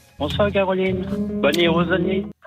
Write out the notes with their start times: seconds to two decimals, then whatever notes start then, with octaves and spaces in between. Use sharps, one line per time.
0.19 F2 C#3
0.92 E2 C3 G3
1.12 G#3
1.29 G#3
1.48 G3
1.67 E2 C3 F3
1.86 E3
2.04 G#3